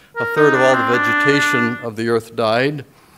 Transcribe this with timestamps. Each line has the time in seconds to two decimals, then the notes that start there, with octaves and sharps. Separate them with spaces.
0.16 A#4
0.37 D#4
0.55 D4
0.74 C4
0.94 D4
1.32 D4